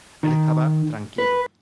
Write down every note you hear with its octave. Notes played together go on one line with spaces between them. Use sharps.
D#3
B4